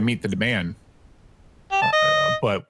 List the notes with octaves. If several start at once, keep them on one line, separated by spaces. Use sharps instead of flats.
G4
A5
D#5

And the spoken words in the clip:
meet the demand, uh, uh, but